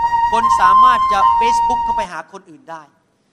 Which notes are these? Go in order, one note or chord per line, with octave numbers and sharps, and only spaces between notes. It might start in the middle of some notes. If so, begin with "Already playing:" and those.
Already playing: A#5
C6
A#5
C6
A#5